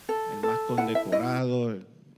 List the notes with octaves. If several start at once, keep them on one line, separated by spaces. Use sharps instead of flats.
A4
A4
E4 F#5
E5
E4 D#5